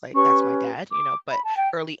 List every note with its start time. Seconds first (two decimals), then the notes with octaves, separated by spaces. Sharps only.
0.14 C#4 G4 B4 C#6
0.92 D6
1.31 B5
1.44 A5
1.56 G5